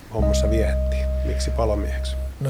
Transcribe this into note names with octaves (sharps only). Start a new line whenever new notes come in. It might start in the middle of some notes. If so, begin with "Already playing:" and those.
C2 D#5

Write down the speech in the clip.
hommassa viehetti? Miksi palomieheksi? No